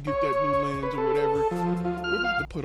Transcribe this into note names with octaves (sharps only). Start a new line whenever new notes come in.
C#5
B4
A4
F3
F4
F6
F5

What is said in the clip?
get that new lens or whatever. We're about to put